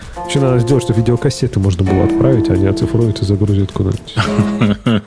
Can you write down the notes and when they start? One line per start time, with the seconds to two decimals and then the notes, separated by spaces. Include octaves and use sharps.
0.16 F3
1.86 E3 G3 A3 C#4 D#4 F#4
4.25 G#2 F#3 G#3 E4 C#5 D#5